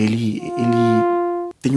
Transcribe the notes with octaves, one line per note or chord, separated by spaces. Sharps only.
F4